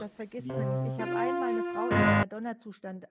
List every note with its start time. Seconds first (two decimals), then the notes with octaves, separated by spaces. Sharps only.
0.50 C3
0.99 F4
1.91 G#1 G#3 F4